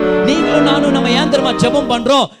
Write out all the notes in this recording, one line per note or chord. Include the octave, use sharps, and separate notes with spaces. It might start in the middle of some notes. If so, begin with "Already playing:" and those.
Already playing: F#3 A3 D4
D#3 G#3 B3 D4 E5
F3 A#3 C#4
D#3 G3 C4 D#5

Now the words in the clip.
நீங்களும் நானும் நம்ம ஏன் தெரியுமா ஜெபம் பண்றோம்.